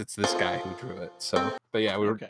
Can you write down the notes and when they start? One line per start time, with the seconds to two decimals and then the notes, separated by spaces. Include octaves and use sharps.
0.24 F3
1.36 C4